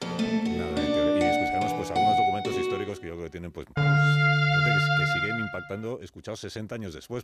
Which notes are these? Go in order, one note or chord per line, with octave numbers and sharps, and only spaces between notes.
F2
A3
F#4
D4
F#5
E3
F#5
F#4
D3 F5